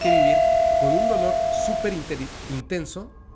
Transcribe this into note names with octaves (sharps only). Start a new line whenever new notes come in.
E5 F5